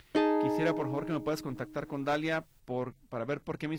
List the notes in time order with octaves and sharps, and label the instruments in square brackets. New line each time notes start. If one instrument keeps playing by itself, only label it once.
[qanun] D#4 G#4 A5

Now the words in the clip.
quisiera por favor que me puedas contactar con Dalia por, para ver por qué mi